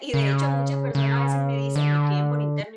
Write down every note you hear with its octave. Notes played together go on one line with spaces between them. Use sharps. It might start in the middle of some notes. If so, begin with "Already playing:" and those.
C#3
C#3
D3